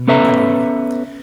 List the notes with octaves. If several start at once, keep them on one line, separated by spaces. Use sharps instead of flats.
B3 C#4 A4 B4 E5 A#5